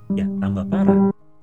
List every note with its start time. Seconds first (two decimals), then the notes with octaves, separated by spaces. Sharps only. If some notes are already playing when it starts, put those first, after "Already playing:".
0.10 G3
0.73 G3
0.88 G3